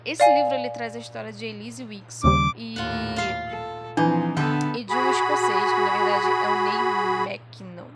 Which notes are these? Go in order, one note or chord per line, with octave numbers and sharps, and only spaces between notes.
D5 F5 G#5
D#2 C#3 G3 D6
D#2 A2 F4 F#5
F4 F5
A4
E3 F3 C4 D4 D#4
D3 B3 A4 B4 E5 G5
F#4 G#4 B5